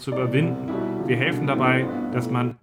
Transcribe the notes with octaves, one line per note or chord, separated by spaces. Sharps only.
E1 E2 C3 G3 D5
C2 C3 G3
B1 B2 G3 E4
E2 D3 F3
C2 B2 G3 D4
B3
A1 A2 E3 C4
A1 G2 F3 B3
B1 A2 F3